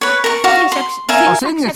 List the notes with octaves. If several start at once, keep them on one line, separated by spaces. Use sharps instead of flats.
B4 C#5
A#4 C#6
F#4 F5 C#6
C6
A#4 E5 F5 G#5